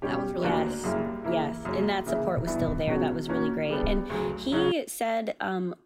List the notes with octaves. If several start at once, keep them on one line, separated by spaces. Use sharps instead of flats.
B2 G3 C#4 G4
D2 D3 A#3 D4 F#4
F#2 C#3 G3 A#3 E4
C#3 E3 A#3 E4
F#2 C#3 F#3 A#3
C#3 E3 A#3 E4
G2 E3 B3 E4
C#2 B2 F#3 C#4 F#4
A#2 A#3 C#4 F#4
C#3 G3 B3 D4
D2 C#3 F#3
C#3 F#3 C#4 F#4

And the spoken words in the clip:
That was really yes yes and that support was still there that was really great and he said um